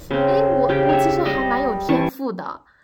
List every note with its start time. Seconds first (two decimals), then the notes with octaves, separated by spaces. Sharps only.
0.11 C#3 C4
0.69 C#3 G4 G5
0.89 C#5 E5
1.26 G3 D#5
1.89 E3 A5 C#6